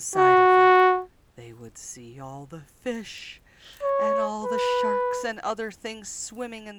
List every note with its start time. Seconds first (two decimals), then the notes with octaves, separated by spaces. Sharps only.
0.16 F#4
3.82 C#5
4.44 B4